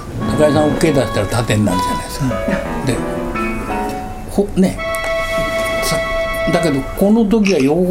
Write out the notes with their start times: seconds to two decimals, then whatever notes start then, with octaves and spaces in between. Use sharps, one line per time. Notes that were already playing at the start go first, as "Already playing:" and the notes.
0.21 D1 D2 G#2 C#5
1.70 B4
2.31 C#5 D5 E5 D#6
2.65 E2 A#3
2.91 E3 F3 B3 E4 F#4 D5
3.15 F3 B3
3.34 A2 A3 E6 A6 C#7 D#7
3.68 A2 G#3 C#4 F#5 A#5 E7
4.78 E5 C#6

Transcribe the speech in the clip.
高井さん OK 出したら縦になるじゃないですか。でほねさだけどこの時はよ